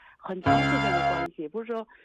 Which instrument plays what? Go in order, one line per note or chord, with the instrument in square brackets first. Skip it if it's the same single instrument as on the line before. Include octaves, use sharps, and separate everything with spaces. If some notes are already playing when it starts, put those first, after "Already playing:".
[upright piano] C#2 [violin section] F5